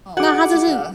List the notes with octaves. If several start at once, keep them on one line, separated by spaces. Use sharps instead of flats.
F#4 G#4 F#5 D6